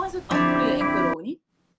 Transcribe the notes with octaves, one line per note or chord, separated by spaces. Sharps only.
D3 F3 C4 E4 G4 D5
C4 E4 G4 D5